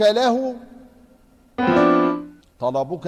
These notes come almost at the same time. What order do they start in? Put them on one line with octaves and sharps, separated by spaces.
B3 C4 F3 E4 D4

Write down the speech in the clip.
له طلبك